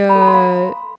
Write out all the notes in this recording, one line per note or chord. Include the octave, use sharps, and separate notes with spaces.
B5
A4
A#5
C6
F5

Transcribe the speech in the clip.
euh,